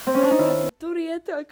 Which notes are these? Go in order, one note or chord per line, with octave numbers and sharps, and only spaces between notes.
C4
C#4
D4
D#4
D#3 E4